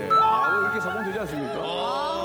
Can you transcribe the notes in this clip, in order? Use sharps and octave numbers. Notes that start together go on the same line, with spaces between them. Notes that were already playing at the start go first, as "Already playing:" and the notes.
E6
A5
C#6
F6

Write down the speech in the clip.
예, 아, 뭐 이렇게 성공 되지 않습니까?